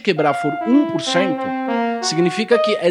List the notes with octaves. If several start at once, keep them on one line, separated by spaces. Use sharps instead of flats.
F5
E4
C4
C4
A#3
F#4
D#5